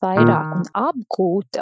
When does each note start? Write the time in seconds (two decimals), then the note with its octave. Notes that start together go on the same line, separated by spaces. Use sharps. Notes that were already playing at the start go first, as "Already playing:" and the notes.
0.17 A#2 D#3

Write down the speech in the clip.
vairāk un apgūt